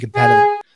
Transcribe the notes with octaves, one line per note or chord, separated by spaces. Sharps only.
G#4